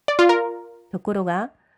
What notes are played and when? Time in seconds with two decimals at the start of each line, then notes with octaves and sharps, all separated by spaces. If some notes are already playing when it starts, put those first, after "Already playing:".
0.08 D5
0.19 F4
0.29 A#4